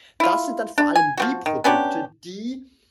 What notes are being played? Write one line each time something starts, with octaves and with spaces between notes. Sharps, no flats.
E4 F4
D4
G#5
F3 C4 F#4
D#3
B3 C#4 D4 G4